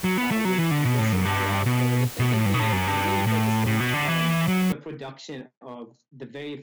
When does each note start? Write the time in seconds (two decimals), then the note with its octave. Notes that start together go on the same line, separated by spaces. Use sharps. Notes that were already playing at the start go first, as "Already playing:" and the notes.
0.04 F#3
0.18 B3
0.31 A3
0.45 F#3
0.59 E3
0.71 D3
0.85 B2
0.99 A2
1.12 F#2
1.25 G2
1.66 B2
2.19 B2
2.33 A2
2.46 G2
2.54 B2
2.59 A2
2.73 F#2
2.87 G2
3.27 A2
3.67 A2
3.80 B2
3.94 D3
4.08 E3
4.48 F#3